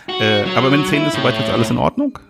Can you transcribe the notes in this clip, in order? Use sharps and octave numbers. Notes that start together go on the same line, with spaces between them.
F#4
F#3
E4
A2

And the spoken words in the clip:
Ja. Äh, aber mit den Zähnen ist soweit jetzt alles in Ordnung?